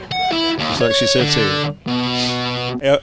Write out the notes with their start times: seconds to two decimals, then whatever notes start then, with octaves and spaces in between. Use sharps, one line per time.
0.12 F#5
0.32 E4
0.58 D#2
0.81 C#5
1.19 D3
1.87 B2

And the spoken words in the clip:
Just like she sits here. Amen.